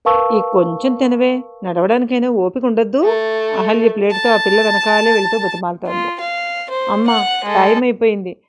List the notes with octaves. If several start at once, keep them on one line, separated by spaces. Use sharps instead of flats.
A#4 B4 F5 A5 C#6 E6
A3
A5
F4
F5
C5
F#5 F#6
G#3 A4